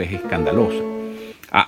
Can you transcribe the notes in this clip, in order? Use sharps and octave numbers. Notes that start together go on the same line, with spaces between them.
F4
A#3
A4
C#4
A3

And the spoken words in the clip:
es escandalosa. Ah,